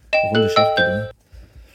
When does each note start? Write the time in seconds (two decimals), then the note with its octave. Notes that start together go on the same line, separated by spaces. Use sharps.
0.13 D#5 G5 E7
0.35 A4 F#6
0.56 D#5 G5 E6
0.77 C5 G6